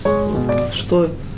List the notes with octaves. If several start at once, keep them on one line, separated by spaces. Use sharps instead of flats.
G#3 C#5
B2
D5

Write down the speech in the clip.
вот, что